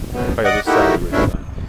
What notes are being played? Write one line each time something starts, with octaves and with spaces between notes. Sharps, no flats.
F#2 B2 B3
D5 D#5 F#5
A3 A#3 D#4 E4 F#4 G4
F2 G#2 B2 C#4 D4 E4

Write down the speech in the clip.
paradossale questo,